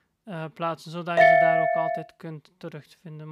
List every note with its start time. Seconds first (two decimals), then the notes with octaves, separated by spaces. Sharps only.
1.17 E5 F5 A6 C#7